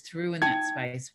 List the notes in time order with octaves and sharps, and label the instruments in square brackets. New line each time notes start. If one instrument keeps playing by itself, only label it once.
[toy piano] D#4 G5 A5 [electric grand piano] G#6